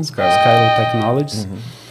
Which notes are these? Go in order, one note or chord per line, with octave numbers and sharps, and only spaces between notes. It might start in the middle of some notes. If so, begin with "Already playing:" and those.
D#5 G5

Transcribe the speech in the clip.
Skylo, Skylo Technologies, uhum.